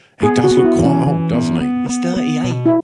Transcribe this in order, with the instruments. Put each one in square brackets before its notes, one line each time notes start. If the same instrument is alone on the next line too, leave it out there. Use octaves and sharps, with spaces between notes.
[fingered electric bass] B3 [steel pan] G#4
[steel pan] F#4
[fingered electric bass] B3
[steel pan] F#4
E4
[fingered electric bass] E3
[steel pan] C#4
[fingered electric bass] E3
B3
B3
B3
B3
B2
[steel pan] E4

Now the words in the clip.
he does look quite old, doesn't he? He's 38.